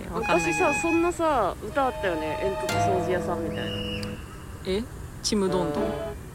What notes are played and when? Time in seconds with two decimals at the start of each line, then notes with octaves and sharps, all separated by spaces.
0.21 G#5
1.71 D#5 A5
2.69 G#2 E3 F5
5.47 D3
5.77 G#3 E4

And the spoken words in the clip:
わかんないけど。昔さそんなさ歌あったよね。煙突掃除屋さんみたいな。え？ちむどんどん？